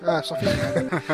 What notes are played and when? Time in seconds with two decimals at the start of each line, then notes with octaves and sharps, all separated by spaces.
0.07 E5
0.46 D5
0.76 C4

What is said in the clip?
Ah, só fez merda.